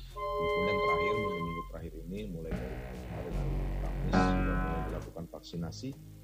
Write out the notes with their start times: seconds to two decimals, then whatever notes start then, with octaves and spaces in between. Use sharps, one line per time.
0.17 G#4 D5 C6
2.51 B1
3.31 F#1
4.13 F#2
4.66 G#1